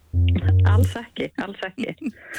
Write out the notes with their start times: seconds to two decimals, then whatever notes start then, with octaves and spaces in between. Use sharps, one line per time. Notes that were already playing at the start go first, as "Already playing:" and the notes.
0.13 F2
0.42 F#2